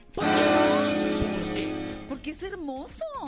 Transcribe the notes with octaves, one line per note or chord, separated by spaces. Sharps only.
F2 G#2 D4